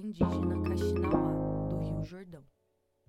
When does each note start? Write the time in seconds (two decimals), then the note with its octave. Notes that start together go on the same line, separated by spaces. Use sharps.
0.20 F2 F3 G#3 C4 F4
0.32 D#4
0.43 F4
0.55 D#4
0.66 F4
0.81 G#4
0.96 F4
1.05 D#4
1.11 G#1 G#2 D#3 C4 F4